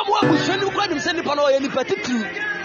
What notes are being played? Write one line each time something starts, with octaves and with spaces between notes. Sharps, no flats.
B2 D3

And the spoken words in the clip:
ɔmo abusua no kura nim sɛ nipa no ɔyɛ nipa titiriw